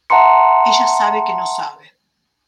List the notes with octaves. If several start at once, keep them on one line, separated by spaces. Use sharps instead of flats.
E5 F#5 A5 A#5 C6 C#7